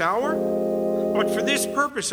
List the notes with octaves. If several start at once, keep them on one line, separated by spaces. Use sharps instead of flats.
F2 G#3 F4 G4 C5 D#5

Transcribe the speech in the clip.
hour? But for this purpose